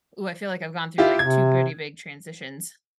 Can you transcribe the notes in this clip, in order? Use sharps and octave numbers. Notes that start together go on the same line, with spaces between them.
E4 F4 G4
C3 G#6